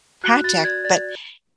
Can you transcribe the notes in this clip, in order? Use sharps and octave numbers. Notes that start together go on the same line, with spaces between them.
F#4 F#6
F#4 A6
D5 G#6
D5 A6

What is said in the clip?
project, but